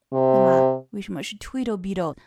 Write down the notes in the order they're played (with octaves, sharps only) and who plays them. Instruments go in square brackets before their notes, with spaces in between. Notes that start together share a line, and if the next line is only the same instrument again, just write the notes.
[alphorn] C3